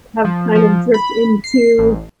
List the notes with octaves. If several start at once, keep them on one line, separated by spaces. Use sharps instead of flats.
F3
F3
B5
C7
A1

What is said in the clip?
have kind of dripped into